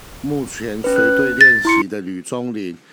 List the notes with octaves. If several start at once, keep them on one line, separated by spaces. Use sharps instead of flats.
C#4 B4
F#6
A6
E4 C6 C#7